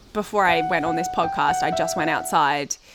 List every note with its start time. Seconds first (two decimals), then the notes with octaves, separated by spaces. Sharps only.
0.49 F#5
0.86 F#5
1.23 G5
1.49 F#5
1.72 E5
1.97 F#5